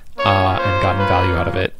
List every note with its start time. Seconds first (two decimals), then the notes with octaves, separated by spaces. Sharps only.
0.18 A#3 C#4 F4 C#5
0.58 C5
0.98 B4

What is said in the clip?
uh, and gotten value out of it.